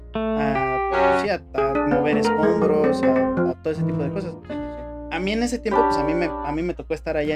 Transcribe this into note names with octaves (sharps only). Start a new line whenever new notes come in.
A3
G4
F#2 C#4
G#4
D4
B3
A3
A#4
G#3
F#3
C4
C4
C4
F3
G#2 D#3 E3
D4
C#4 D4 G4 D5 B5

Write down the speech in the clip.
a, pues, sí, a, a mover escombros, a, a todo ese tipo de cosas Sí, sí, sí. a mí en ese tiempo, pues a mí me, a mí me tocó estar allá